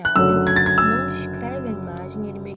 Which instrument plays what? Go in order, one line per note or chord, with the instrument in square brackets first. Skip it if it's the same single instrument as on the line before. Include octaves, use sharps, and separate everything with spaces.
[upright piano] F#6
[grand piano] F#1 F#2 D3 F#3 A3 [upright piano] E6
[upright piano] G#6
A6
G#6
E6